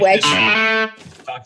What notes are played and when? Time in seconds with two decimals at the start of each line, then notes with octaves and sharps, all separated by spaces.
0.24 D3
0.32 F#2
0.40 A2
0.47 G#3
0.55 A3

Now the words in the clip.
which, Talk